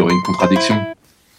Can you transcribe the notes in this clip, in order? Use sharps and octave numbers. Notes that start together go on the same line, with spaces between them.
C6
C6
C5
E4
E4